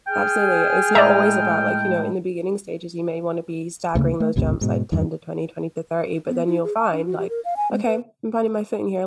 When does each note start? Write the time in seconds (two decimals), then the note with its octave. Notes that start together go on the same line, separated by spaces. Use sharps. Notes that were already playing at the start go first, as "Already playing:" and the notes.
0.07 G#4 G5 G#5 F6
0.95 A2 G#3 D5 E5 A#5
3.95 D2 C#3 A#3
4.20 A3
4.36 A#1 D#2 A2 C3
4.61 G#2 B2
4.92 E2 G2 D#3
6.28 B3
6.46 E4
6.64 G#4
6.78 A5
6.92 D4
7.06 F#4
7.18 G4
7.29 A#4
7.45 F5
7.56 G#5
7.71 G#3
7.86 B4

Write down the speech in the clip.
Absolutely. It's not always about like, you know, in the beginning stages, you may want to be staggering those jumps like 10 to 20, 20 to 30, but then you'll find like, okay, I'm finding my footing here.